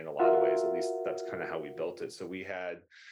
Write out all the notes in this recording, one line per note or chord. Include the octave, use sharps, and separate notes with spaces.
F4 F#4 A#4 E5 F#5